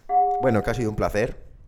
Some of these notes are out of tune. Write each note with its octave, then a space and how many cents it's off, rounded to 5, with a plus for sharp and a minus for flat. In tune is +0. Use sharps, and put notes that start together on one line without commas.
G#4 -45 F#5 -25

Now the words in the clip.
Bueno, que ha sido un placer